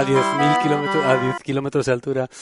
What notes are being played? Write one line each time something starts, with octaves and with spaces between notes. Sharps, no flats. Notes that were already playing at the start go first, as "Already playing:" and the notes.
Already playing: G3
E4 C6
B3 B5
G3
G3
F4